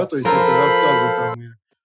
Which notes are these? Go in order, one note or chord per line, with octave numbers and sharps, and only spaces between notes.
F3 F4 A4 A#4 C5 F5 B5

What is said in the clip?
да? То есть это рассказы там и